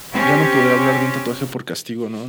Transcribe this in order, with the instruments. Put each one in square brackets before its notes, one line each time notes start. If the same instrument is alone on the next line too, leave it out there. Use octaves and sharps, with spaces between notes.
[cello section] C4 C#4 G4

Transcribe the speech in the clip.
ya no podría hablar de un tatuaje por castigo, ¿no?